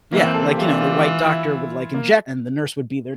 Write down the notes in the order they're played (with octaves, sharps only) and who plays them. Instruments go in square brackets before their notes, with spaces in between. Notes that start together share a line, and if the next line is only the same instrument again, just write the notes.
[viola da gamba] E3 [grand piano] A#3
[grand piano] C4
A4
G4
[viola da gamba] E3 [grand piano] F4
[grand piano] C4
D4
F4
G4
F4
E4
A#3